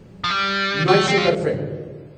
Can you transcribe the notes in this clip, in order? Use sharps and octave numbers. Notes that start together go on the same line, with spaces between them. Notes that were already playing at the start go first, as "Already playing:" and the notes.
F3
G3
A3
C4
F4